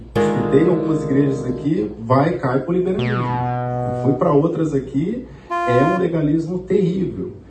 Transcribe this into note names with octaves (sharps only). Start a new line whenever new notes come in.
D3 D#3 G#3 F4 A#4
B2
F4